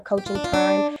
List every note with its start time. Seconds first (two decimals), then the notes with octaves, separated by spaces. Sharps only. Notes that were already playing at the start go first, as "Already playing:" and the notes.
0.18 G4
0.26 F4
0.35 D4
0.44 F4
0.54 D4